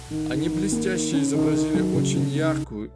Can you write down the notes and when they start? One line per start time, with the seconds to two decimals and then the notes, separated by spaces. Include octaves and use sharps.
0.11 D#3
0.32 D#3
0.51 D#3
0.72 A#3
0.93 D#3
1.13 C#4
1.34 D#3
1.55 D#3
1.74 F#3
1.95 C#3
2.15 C#3
2.35 D#4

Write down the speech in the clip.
они блестяще изобразили очень яркую